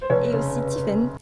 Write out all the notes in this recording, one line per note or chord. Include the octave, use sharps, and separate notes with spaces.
C5
F1 C#5
C#3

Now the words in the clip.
Et aussi Tiffen.